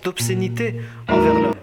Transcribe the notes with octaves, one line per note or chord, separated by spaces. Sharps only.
A#2
E2 A2 E3 G3 A3 D#4 F#4 A#4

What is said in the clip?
d'obscénité envers l'homme.